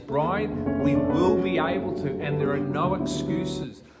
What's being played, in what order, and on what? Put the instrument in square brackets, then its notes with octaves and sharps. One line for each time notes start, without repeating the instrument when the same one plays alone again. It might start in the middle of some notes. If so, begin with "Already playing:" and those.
Already playing: [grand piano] D4
A3
E2
D3
F#1
A3 C#4 C#5
E2 C#4 C#5
D3 D4 D5
A4
F#1 B3 B4
C#4 F#4
F#3
A3
G2
C#4
F#3
A3
B4
G2 A4
G3 B3 G4
D3
F#3
D2
B3 E4
D3
F#3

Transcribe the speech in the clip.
bride, we will be able to, and there are no excuses.